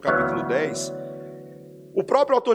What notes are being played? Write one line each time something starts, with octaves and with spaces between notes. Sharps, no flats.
D2 E3 F#3 B3 C#5 F5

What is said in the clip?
capítulo 10, o próprio autor